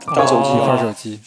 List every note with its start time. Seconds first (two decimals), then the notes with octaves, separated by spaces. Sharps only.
0.08 D6
0.19 C#5
0.30 G#5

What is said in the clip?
打手机。模块手机。